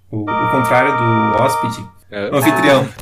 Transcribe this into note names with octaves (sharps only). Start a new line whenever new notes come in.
A#4 D#5 D6
F#3 A3 G#5 A5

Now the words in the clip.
O, o contrário do hóspede. É. O anfitrião.